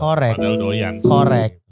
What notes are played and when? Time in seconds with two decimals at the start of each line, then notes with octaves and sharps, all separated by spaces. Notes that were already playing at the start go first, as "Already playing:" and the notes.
Already playing: C#5
0.37 A3 E4 B4 E5
1.04 B2 F#3 A3 C#4